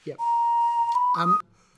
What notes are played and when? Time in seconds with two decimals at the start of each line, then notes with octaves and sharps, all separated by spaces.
0.19 A#5
0.95 B5
1.15 D#6